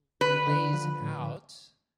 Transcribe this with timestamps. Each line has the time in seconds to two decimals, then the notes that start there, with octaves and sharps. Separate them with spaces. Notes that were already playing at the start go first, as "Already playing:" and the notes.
0.21 D3 B4
0.47 D3
0.74 F3
1.00 A2